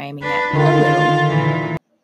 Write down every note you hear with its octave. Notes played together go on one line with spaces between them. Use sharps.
D4 B4
D3 D#3 F4
A#2 E3